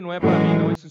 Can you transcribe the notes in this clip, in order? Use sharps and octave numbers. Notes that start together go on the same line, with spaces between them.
A2 E3 F#3 G#3 A3 C#4 F#4